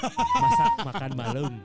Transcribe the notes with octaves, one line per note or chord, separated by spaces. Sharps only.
A#5
B5
A#5